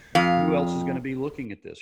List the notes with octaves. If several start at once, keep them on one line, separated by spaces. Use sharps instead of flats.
F2 F5